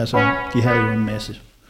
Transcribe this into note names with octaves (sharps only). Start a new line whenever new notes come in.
C#4 B4 F#5 B5
B3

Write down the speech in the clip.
Altså, de havde jo en masse